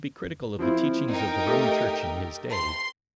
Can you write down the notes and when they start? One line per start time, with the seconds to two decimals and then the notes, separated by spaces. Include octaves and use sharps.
0.59 F3 C4 E4
1.10 D#4 A#4 G5
1.46 A3 G4 D#5
2.52 C6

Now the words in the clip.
be critical of the teachings of the Roman Church in his day,